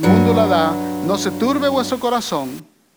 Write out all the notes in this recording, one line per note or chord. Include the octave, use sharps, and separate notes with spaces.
G2 F#3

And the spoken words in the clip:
mundo la da, no se turbe vuestro corazón,